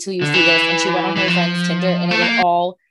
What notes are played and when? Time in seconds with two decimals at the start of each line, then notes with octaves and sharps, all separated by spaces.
0.22 D3
0.34 E3
1.17 E3
1.28 F3
2.11 A3
2.22 A#3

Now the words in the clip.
till you see this." And she went on her friend's Tinder, and it was all